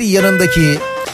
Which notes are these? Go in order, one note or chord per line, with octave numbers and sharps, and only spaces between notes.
B4
C5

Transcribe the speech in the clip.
yanındaki